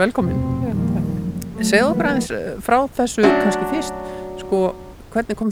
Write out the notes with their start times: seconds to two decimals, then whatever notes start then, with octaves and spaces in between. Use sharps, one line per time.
0.19 F1 D#2 B2 C4
0.68 E2 A#2 D#3 F3 G3 A#3
1.17 F#1 F#2
1.53 F#3 A3
1.85 D#3 F3 G3 A#3 B3
3.23 F#3 A3 C#4 D4 F#4 D5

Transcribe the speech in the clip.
velkomin Já, takk. Segð okkur aðeins frá þessu kannski fyrst sko, hvernig kom